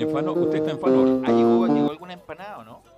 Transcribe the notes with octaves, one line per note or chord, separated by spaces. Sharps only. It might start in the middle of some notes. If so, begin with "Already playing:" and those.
D#3
F3
D#3
C3
A#2
D3